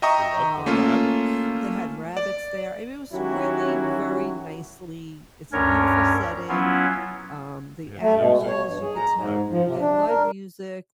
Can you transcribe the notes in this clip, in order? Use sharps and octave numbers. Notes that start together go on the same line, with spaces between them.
D#5 E5 G5 A#5 C#6 D#6
A3 A#3 C#4 F4
D5
D#3 F#3 C#4 E4 F#4 G4
D2 G2 C#4 A#4 C#5
F#3 B3 C#4 E4 F4
A3
B2
C#5
G2
G#4
A#5
G#2
F3
C3
D4
A#4